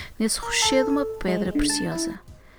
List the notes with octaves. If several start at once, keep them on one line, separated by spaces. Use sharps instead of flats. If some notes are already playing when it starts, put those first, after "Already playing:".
A#4
A4
G#3
D3
A5
E4